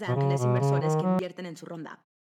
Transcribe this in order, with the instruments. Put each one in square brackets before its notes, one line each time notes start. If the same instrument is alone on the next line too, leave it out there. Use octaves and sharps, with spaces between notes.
[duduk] B2
C#3
B2
C#3
D#3
F#3